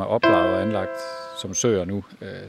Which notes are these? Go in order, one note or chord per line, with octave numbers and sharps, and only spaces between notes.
E4 C5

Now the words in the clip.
er opgravet og anlagt som søer nu, øh,